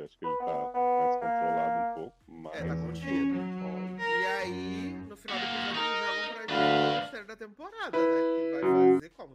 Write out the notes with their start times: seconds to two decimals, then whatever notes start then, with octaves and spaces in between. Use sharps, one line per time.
0.24 B4
0.40 B3
0.74 B3
1.21 A#3
2.55 E2
3.02 C#4
3.32 F#3
3.99 A#4
4.39 F#2
5.29 A#3 F#4
5.75 D#4 A#4
6.49 D2 D4 B4 F5
7.93 E4 B4
8.62 F#2 C#3 F#4